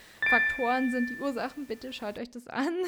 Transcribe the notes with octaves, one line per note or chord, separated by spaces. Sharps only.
A6 D7